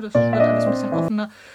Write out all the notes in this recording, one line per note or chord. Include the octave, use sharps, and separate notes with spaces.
A#2 D5
E5
D4 D#5
C4
E3